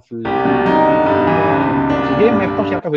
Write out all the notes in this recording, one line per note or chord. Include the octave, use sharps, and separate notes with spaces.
C2 G4
B2
F2 D#4
D3
G2
E3
C#2
B2
C2 D4
A#2
G2
D3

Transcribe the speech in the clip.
في ال في ال في ال game ما يبقاوش يعطيوك